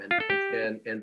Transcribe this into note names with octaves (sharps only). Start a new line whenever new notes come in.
F4
A4
G4